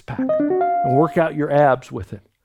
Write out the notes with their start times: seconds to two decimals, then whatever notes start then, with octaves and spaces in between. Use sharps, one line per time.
0.19 C4
0.29 D#5
0.40 D4
0.50 F#4
0.61 F5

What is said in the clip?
pack and work out your abs with it.